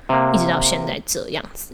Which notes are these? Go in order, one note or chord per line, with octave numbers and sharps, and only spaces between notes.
C3 A#3